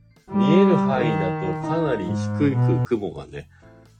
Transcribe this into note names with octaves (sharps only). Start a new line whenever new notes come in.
G3
D#3
D#4
G#2
B2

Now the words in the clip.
見える範囲だとかなり低く雲がね、